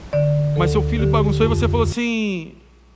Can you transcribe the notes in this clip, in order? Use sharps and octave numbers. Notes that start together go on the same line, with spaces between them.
D3 D5
D2 A4
D3 G4
F2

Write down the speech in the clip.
Mas seu filho bagunçou e você falou assim: